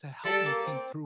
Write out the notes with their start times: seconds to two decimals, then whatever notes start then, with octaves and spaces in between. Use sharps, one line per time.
0.25 G3 A4
0.46 A#3
0.65 C4